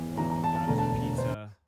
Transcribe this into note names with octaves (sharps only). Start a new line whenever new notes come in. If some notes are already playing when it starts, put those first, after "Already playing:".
Already playing: E2 E3
E2 E3 A#5
A#5
A5
A5
E1 D2 D3 A#5
A5
C5